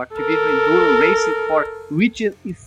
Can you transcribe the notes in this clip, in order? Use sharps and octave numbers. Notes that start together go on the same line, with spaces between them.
A4 A#4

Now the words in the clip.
Activision Enduro Race for Switch